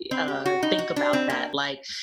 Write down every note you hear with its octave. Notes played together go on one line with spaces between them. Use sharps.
C4
G4
F#4
D#4
F#4
D4
C4
A#3